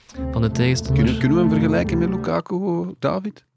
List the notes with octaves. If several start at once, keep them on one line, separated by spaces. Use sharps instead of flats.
D2 C3 C4
F2 C3 A3
D2 C3 A3
C2 C3 A3
F2 C3
D2 C3 G3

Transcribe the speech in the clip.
van de tegenstander. Kunnen, kunnen we hem vergelijken met Lukaku, David?